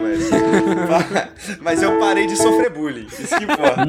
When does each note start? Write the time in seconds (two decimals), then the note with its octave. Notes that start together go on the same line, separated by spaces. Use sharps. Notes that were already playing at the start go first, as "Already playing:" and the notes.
Already playing: E4
0.32 E4 A4
1.68 E4
1.77 F#4
1.87 E4 A4
2.39 E4 A4